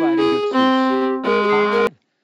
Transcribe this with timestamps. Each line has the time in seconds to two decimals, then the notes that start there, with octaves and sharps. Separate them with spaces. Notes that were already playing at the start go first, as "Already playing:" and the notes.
Already playing: E4
0.18 G#4
0.53 C4
0.89 G4
1.24 G#3 A#4
1.43 G4
1.48 G#4
1.72 A#4